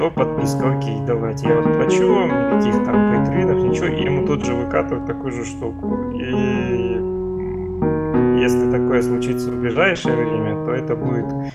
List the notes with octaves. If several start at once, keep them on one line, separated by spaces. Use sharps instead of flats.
D#3
C#3
C#3
D#3
D#3
F#3
B3
C#4
G#3
B3
G#3
C#3
F#3
D#3
D#3
F#3
G#3
C#4
G#3
B3
B3
G#3
F#3
D#3
B2
D#3
C#3
C#3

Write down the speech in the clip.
о, подписка, окей, давайте, я вот плачу вам, никаких там пейтринов, ничего, и ему тут же выкатывают такую же штуку. И если такое случится в ближайшее время, то это будет